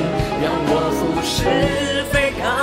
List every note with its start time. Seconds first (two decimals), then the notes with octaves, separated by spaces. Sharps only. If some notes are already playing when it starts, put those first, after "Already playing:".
Already playing: E3 G3 A#3 D#4 C#5 D#5 E5
0.13 G5
0.31 G3 C#4 E4 G#5
0.50 A#5
0.69 G#5
0.88 C#3 G#3 D#4 A#5
1.16 G#5
1.45 E3 G3 C#4 E4 G5